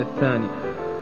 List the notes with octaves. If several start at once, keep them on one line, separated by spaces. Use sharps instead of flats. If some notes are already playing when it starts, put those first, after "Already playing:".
Already playing: D3 A3 C4
G2 B3 D4
D3
E2 G4 B4
F4 A4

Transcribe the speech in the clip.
الثاني.